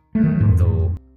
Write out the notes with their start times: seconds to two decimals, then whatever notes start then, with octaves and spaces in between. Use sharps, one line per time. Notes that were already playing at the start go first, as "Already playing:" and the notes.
0.15 A3
0.23 D#3
0.32 F#3
0.40 G#2
0.49 F2